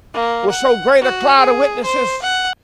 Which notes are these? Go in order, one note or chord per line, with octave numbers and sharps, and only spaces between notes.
A#3
F#5
F#4
G#4
C5
F#5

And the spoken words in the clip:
with so great a cloud of witnesses,